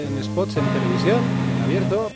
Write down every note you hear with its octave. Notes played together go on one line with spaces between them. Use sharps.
G#2
F#2 C3 G#3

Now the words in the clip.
en spots en televisión, en abierto,